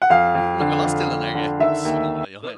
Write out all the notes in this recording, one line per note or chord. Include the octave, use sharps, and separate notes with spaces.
F#5
F2 F5
F2
D3
F2
F2
D3
D#3 E5
D#2